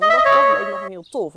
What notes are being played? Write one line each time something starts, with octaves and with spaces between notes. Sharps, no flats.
D#5
E5
D#5
C#5